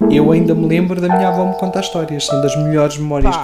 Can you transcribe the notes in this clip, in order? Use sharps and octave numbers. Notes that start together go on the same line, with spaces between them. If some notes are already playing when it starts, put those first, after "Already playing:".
G#3 A#3 E4 G#4 A4
A#4 E5 F#5 G5 A5
D5 E5